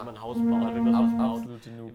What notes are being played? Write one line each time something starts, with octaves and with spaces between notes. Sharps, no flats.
A#3